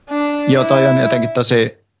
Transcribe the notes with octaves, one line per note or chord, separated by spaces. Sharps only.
D4
E4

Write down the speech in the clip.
Joo, toi on jotenkin tosi